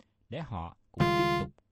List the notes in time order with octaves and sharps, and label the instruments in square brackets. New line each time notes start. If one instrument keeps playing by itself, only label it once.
[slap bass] C#2 D#3 G3 [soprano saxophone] F4